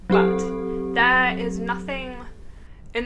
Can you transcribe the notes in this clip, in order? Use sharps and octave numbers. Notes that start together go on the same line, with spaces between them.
F#3 C4 G4 A4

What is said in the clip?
but there is nothing in